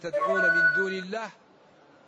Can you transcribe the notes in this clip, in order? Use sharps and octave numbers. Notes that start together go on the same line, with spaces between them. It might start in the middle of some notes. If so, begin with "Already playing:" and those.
D5
C#6
E5
F#6